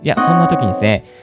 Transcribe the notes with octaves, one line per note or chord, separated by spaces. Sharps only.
B3 C4 D#4 C#5 D#5 F#5